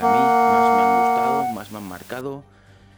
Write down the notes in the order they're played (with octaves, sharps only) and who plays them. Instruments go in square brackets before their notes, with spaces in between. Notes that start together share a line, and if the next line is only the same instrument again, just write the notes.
[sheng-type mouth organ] A#3 [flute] F#5